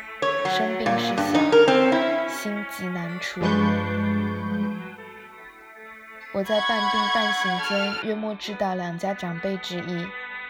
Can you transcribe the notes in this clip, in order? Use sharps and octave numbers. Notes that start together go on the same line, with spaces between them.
C#5
F#3
A#2
G2
D#4
A#4
C4
E4
G2 F3 G#3 B4 C#6 G6
F#5 B5 C#6 G#6
A4 F6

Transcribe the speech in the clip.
生病是小，心急难除。我在半病半醒间，约莫知道两家长辈之意，